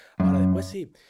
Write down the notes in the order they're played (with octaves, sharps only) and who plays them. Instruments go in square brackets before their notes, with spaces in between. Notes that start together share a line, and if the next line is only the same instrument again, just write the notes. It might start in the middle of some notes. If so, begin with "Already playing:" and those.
[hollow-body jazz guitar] F#2